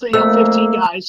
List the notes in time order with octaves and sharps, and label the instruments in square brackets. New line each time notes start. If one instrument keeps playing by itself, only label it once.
[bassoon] F2 [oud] A3 [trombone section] A#3 [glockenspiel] E6